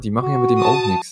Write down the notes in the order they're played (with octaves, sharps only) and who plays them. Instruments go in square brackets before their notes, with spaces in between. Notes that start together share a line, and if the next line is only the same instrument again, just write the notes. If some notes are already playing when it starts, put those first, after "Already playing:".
[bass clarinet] F#4
[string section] A5 D#6